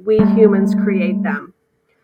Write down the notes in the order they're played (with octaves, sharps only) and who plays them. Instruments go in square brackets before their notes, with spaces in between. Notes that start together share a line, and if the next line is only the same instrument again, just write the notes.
[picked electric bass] G3 A3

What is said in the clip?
We humans create them.